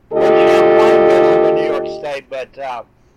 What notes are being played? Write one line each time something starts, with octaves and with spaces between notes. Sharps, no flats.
D2 F4 G4 A4 D#5